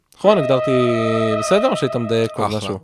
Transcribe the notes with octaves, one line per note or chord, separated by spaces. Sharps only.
D#5 E5